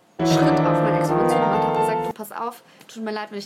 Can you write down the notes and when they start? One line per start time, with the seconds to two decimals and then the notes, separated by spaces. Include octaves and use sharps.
0.19 E3 F#3 E4
0.31 D#3 D#4
0.41 D4
0.53 E3 E4
0.63 F3
1.08 D#3 F3 F4
1.19 B3 B4
1.31 F4 F5
1.42 A#4 A#5
1.53 A4 A5
1.75 A4 A5